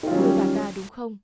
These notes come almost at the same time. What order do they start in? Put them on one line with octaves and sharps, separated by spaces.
D#3 F4 F#3 C#4 G3